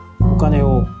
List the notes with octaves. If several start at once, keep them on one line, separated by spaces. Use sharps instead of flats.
A1 F#3